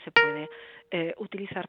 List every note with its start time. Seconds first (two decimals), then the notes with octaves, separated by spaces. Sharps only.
0.16 A#4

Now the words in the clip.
se puede eh, utilizar